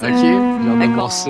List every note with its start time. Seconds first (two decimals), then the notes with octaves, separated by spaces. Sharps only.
0.08 B3
0.60 A#3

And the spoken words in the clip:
OK, j'ai hâte de voir ça.